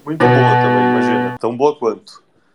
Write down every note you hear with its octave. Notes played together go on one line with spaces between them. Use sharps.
B2